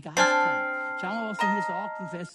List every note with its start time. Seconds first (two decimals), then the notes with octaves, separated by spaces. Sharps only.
0.17 C4 D4 G#5 A5 F6 C7
1.39 D#5 A5 A#5